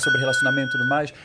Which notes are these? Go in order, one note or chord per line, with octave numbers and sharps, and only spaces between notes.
F#6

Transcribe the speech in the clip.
sobre relacionamento e tudo mais.